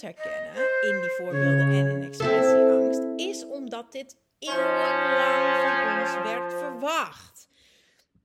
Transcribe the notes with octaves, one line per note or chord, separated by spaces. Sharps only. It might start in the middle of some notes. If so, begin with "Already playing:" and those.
D#5
C5
C#3 C#5
C4 E4 A4
F3 C#4 C5